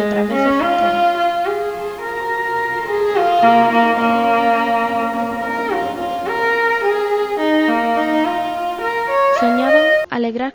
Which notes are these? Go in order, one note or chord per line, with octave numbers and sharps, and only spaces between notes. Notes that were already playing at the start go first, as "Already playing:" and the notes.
Already playing: G#3
C#4
F4
F4
G#4
A#4
G#4
F4
A#3
A#3
A#3
A#3
A#4
F4
F4
A#4
G#4
D#4
A#3
D#4
F4
A#4
C#5
F5
D#5